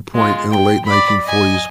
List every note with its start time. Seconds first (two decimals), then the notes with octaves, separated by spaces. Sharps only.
0.14 G#3 F4
0.51 G5
0.85 D5 B5
1.25 D#5 G#5